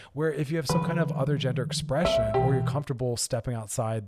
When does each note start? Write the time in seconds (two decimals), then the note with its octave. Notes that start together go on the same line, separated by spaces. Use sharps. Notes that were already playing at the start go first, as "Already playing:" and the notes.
0.69 D3 E3 F#3 B4
2.05 B1 E5
2.34 B2 E3 G4